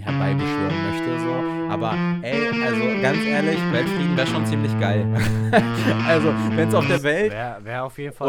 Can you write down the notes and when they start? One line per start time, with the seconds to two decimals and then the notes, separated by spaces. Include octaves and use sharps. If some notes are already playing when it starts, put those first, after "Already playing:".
0.09 C#3
0.39 D3
0.70 E3
1.92 F3
2.33 A#3
2.53 A#3
2.73 A3
2.94 G3
3.14 A3
3.35 G3
3.56 F3
3.71 D3
3.75 E3
3.86 G3
3.96 F3
4.17 E3
4.28 A#2
4.37 A2
5.59 A#2
5.79 A2
5.99 A#2
6.20 A2
6.51 A2
6.81 C#3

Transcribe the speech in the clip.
herbeibeschwören möchte, so. Aber ey, also ganz ehrlich, Weltfrieden wäre schon ziemlich geil. also, wenn es auf der Welt Wäre wär auf jeden Fall.